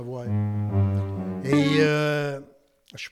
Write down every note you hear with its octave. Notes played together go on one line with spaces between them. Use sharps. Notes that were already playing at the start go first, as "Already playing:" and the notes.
G#2
G2
F#2
D4
C#4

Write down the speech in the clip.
voir. Et je